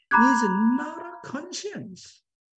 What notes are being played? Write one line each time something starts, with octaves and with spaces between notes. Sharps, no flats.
A#5 B5 D6 F#6 G#6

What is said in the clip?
is not a conscience.